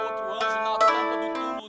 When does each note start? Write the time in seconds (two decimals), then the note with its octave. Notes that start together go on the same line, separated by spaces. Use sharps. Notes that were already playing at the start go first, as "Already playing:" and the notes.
Already playing: A3 D4 C5
0.41 A3
0.81 E5
0.88 E4 D5
1.35 C4